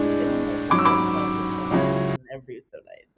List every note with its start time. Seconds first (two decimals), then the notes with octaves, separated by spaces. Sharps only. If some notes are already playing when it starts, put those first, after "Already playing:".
Already playing: A2 G#3 D4
0.70 G#2 F#3 C#4 D6
0.79 E6
0.85 B5 D6
1.71 C#2 C#3 F#3 C#4 E4